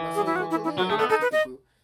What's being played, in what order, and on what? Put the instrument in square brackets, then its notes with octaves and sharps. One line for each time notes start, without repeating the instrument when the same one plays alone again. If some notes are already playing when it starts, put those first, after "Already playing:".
Already playing: [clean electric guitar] E3
[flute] G#4
E4
F#4
E4
E4
[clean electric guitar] F#3 [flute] F#4
[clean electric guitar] A3 [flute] G#4
[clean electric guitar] B3 [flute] A4
[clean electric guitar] D#4 [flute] A4
[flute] B4
D#5